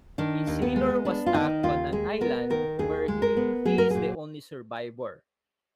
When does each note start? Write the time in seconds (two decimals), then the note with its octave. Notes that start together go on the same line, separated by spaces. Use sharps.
0.18 D#3 D4
0.47 D#2
0.62 B3
0.76 G#3
1.05 B3 D4
1.26 F4
1.34 D#3 D#4
1.63 D#2 F4
1.92 G#3 G#4
2.21 B3 A#4
2.50 D#3 A#4
2.79 D#2 G#4
3.08 G#3
3.22 A#4
3.37 B3
3.65 F#3 G#4
3.78 A#4
3.90 A#2 G#4